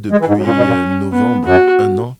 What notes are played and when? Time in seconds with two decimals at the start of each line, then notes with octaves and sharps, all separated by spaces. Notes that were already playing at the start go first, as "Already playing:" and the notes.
0.11 G#3
0.20 E3
0.28 G#2
0.37 F#2
0.45 A#2 C#4
0.57 B2
0.67 A#2
1.13 B3
1.46 F#2 F#4